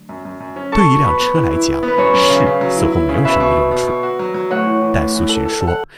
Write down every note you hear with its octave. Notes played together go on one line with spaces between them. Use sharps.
F#2
F#2
F#2
C#4
A4 A5 C#6
B2
B3 B4
B3
E3
E4
E4
B3
B4
F#2 C#5
F#2
C#3
C#3
F#3
E4
E4
C#3
B2 B4 E5
B2
B2
B2
B2
F#4
F#3
F#3
A2 C#5 F#5
E3
E3
A2
E3
A4
A4
A4
F#5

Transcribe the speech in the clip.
对一辆车来讲，“轼”似乎没有什么用处，但苏洵说